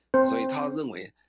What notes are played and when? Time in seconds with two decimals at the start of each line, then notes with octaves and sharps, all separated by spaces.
0.14 C4 C5
0.39 C4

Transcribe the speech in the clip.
所以他认为